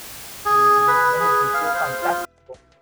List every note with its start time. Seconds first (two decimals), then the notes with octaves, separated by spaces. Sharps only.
0.45 G#4
0.88 B4
1.20 G#4
1.54 F5
1.74 C5
2.02 F4